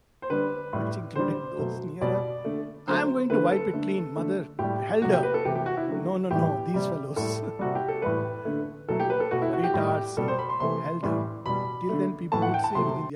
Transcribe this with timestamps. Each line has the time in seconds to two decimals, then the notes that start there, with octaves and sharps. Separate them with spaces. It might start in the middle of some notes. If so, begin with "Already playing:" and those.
0.22 C5
0.30 D3 G3 B4
0.73 A2 G3
1.16 D3 G3 C5
1.58 B2 F#3 A3
2.01 B2 G3 D5
2.45 D3 A3
2.87 D3 F#3 A3 C5
3.30 D3 A3 B4
3.52 A4
3.73 D3 A3
4.16 D3 A3
4.59 A2 G3 G4
5.02 C3 F#3 A3 F#4
5.13 G4
5.23 B4
5.34 A4
5.45 C3 E3 A3 G4
5.55 G4
5.66 F#4
5.77 E4
5.87 D3 F#3 A3
6.31 A2 E3 G3 G4
6.74 C3 G3
7.16 A2 G3 A4
7.59 C3 G3 F#4
7.75 G4
7.88 A4
8.02 A2 E3 G3 B4
8.45 D3 A3
8.88 B2 F#3 A3 A4
9.00 G4
9.10 B4
9.20 A4
9.31 B2 A3 F#4
9.42 E4
9.53 F#4
9.64 G4
9.74 A2 G3
10.17 B2 G3 A4
10.28 C5
10.39 B5
10.49 C6
10.60 C3 E3 A3 C6
11.03 A2 E3 G3
11.46 B2 G3 B5
11.89 D3 A3
12.32 A2 E3 A3 A5
12.42 F#5
12.54 G5
12.64 A5
12.75 C3 F#3 A3 C6